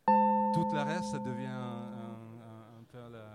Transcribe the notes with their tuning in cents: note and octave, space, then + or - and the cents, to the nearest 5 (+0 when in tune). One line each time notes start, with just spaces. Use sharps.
G#3 +0 C5 -20 A5 +25